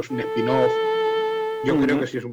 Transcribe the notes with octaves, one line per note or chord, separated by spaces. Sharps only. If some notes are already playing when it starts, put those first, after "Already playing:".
A4